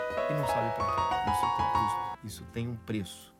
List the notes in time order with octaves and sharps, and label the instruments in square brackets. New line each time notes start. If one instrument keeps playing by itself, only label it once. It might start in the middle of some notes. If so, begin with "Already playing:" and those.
Already playing: [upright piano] B4 D#5
D#5
C#5 E5
A#5
E5 G#5
C#6
D#6
A#5 C#6
F#5 A#5
G#5 B5
A#5 C#6
G#5 B5
A#5 C#6